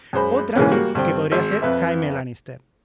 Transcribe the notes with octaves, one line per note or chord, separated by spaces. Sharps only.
F#2 G#3 C5 B5
G#2 C#3 E3 A#3 C#4
G3 A#3 F#4
G2 D3 C4 G5
G#1
F2 B4 E5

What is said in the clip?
Otra que podría ser Jaime Lannister.